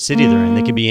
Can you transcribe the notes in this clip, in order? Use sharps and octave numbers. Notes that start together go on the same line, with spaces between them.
A#3